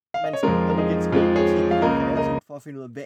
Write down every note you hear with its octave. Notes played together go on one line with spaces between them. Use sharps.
F5
D#5
C#5
F2 F3 G#3 F4 A#4
A#4
D#4 G#4
F2 F3 G#3 F4
G#4 C#5
F5
C#2 C#3 A#3 A#4 D#5
A#4 D#5